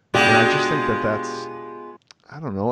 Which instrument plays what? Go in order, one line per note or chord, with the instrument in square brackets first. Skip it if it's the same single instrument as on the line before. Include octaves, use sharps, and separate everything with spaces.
[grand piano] B2 D4 G4 [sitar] G#3 B3 F4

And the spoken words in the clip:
and I just think that that's, I don't know.